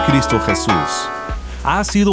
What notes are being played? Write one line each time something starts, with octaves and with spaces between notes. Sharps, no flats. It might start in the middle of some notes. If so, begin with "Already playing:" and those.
Already playing: E3 A3 C#4
D#4
E4
E4 F#4
D3 F#3 A3 F#4 G#4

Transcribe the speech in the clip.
Cristo Jesús. Ha sido